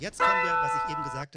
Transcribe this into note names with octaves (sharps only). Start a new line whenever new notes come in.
B4 E5 A5 E6